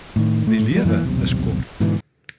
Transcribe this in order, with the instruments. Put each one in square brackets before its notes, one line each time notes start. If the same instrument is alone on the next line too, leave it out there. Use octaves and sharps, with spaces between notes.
[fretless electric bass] A2 D#3
A2 A3
F3 G3
F#2 E3 F#3 A#3
D#1 B1 C3
G#2 B2 D3 E3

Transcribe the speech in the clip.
Die lewe is kort.